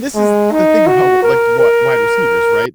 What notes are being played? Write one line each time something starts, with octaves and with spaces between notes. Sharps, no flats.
G#3
D#4
F#4
A#4
A#4